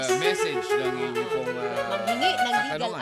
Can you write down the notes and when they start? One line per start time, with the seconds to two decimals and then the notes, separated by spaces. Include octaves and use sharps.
0.08 F#4
0.24 G#4
0.38 A4
0.53 F#4
0.69 G#4
0.85 F#4
0.99 G#4
1.15 A4
1.30 A4
1.46 B4
1.61 G#4
1.76 C#5
1.91 D5
2.07 F5
2.21 F#5
2.38 F#5
2.52 G#5